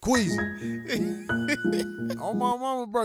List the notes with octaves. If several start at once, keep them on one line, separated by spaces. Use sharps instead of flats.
A#6
F3 G#3
G#6
A#2
F3 G#3
A#2 F#6
F3 G#3
A#2
F3 G#3